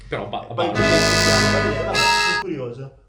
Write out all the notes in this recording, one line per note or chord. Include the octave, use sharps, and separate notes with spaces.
G#1 G#3 B3 E5
G#4 A#5 E6